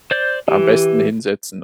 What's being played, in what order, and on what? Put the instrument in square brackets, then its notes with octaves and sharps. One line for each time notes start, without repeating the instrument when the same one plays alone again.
[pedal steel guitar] C5 D5 G6
[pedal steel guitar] E3 [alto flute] G4